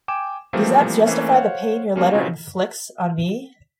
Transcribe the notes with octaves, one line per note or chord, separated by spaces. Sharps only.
G5 G#5 D6 E7
E3 F3 G3 A3 A#3 C4
E3 A3 A#3 C4 C#4
C5 C#5 F5 F#5
G3 A#3 C#4
C#3 C4 D#4 F4 F#4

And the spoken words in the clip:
Does that justify the pain your letter inflicts on me?